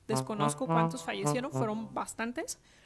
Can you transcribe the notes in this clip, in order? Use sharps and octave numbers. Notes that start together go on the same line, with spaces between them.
C3
D3
E3
D3
C3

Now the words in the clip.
Desconozco cuántos fallecieron, fueron bastantes.